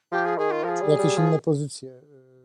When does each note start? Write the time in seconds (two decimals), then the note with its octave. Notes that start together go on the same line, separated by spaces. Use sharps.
0.12 F3 G4
0.25 G#4
0.38 D#3 G#4
0.51 F4
0.64 F3 G#4 A#4
0.82 G3
0.99 G3
1.17 F3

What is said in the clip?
Czy jakieś inne pozycje?